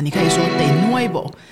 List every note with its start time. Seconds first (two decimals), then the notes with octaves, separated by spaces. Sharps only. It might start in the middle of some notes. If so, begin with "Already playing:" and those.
0.13 C#3 E3 G3 B3 F#4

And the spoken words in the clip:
你可以说 de nuevo.